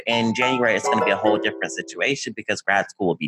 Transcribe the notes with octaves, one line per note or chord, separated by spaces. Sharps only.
A5 A#5
F#5 A5 D#6 E6
C#5 D6
G#4 C#5 F#5 G#5 B5 C#6
A#4 C5 D#5 E5 A#5
E4 F4 G4 C5 C#5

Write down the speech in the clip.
In January, it's going to be a whole different situation because grad school will be